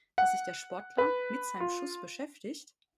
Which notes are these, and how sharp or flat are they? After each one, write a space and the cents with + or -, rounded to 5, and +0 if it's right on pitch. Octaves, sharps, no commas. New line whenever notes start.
F#5 +5
B4 +10
F4 +10